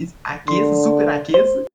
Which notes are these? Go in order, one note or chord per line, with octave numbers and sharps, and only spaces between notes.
D3 C6
C5